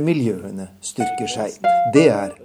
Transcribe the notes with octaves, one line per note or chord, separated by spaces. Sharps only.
F#5
F5
D4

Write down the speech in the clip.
miljøene styrker seg. Det er